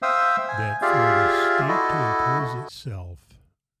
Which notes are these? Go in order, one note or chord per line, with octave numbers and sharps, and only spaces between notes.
C5 E5 F5 G5 D#6 E6
G#5
F4 G4 G#4 D5 E5 F5
E4 F#4 A4 D#5